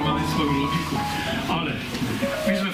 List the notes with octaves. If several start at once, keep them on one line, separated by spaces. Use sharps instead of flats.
E2 D#3 A3 C#4 A5
B5
B5
C#6
B5
C#6
G#5
C#2 C#3 F#3 B3 E5
C#5
D#5
C#5